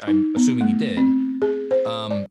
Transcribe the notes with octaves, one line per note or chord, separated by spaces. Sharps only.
D#4
B3
A3
C4
G#4
C5
D5